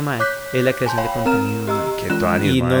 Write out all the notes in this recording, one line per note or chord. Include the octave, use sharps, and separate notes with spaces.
C#5 D6 F#6 G6 B6
G#5 A5 C6 G6
C#5 F5 G5 B5
C4 A#4 A#5 F6 E7
G4 D#5 A#5 E6
E3 G#3 C#4 F4 F#6 E7